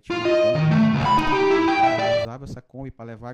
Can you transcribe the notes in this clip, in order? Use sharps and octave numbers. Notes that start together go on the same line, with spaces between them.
F4
D#5
D#3
A3
C#2
B5
D#4
G4
E4
G5
E5
D5